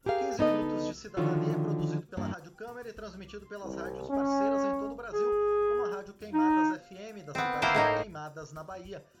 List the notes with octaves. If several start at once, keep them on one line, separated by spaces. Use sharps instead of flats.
G4 G#4 A#4 F5
D3 B3 D#4 A4 D#5
D3 D#3 F3 F4 F#4 C#5
E2 G2 A#3
C2
C#4
G#4
D#4
B3 C4
A#3 B3 E4 C5 F5 G5
A2 A#3 D#4